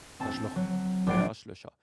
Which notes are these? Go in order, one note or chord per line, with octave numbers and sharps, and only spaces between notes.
C4 A5
F#3
A#1 G4 D5 F#5 C7 D7